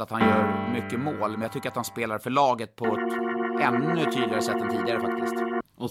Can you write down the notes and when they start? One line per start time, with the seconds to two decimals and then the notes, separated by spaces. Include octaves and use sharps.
0.20 G2 A3
2.84 A#3 F4 F#4